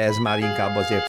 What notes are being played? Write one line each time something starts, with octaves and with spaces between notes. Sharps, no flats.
B5
G#5
G#4 F5
G#4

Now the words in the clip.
ez már inkább azért